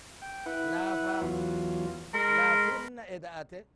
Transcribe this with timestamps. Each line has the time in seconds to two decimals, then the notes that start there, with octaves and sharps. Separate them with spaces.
0.22 G5
0.46 E4 B4 F#5
1.21 E2 F#3 F4
2.14 G#3 A#4 B5 C6